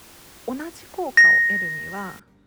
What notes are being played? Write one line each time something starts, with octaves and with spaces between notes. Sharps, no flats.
A#6